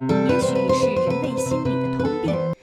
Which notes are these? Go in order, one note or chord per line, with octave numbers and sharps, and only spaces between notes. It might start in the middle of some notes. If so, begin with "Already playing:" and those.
Already playing: C3
G3 A4
B3 B4
C5
C3
B4
B3 C5
B3 B4
C5
C3 B4
C3 C5
B4
C3
C5
C3 B4
B3
B4
B3 A4
E3 D5
C5